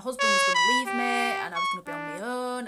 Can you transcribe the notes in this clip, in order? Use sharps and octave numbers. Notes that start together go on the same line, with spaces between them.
C#5
B5
G4
C#6
D4